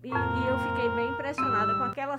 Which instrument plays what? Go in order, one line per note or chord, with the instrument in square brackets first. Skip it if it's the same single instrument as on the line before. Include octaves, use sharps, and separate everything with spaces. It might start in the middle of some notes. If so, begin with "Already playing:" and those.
[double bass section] F#1 A#3 C4 [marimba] F2 A2 [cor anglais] A#4
[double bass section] G#1 G3 [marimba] C4 [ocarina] E6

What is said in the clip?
e, e eu fiquei bem impressionada com aquela